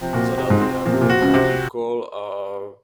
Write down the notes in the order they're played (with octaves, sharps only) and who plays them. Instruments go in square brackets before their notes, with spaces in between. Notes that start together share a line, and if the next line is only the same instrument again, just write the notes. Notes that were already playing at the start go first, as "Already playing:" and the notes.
Already playing: [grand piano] C3 F3 C4
[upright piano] A#2 [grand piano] F#4
[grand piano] C3
[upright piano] G#2
[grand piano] C4
[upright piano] A#2 [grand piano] F3
[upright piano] C3
A#2
[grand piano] F#4
[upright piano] C#2 C#3
[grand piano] C3